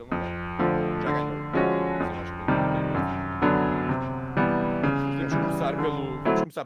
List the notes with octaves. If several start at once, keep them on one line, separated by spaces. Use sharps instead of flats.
F2
D3 F3 A3
D3
F3 G#3 C#4 F#4
F2
C3 D#3 G3
F#2
D3 F#3 B3 D4
C3
E3 G3 B3
C#3
E3 G3
D3
F#3 A3 C4 E4